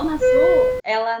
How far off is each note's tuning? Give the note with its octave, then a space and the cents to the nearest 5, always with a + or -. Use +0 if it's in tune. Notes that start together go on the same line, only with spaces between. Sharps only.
B4 +45